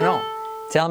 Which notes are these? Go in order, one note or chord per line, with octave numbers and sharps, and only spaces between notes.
A4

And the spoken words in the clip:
know. Tell